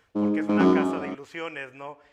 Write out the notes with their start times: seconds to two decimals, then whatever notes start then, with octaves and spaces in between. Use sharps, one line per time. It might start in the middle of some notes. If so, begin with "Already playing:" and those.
0.15 G#2
0.48 G#2
0.59 F#2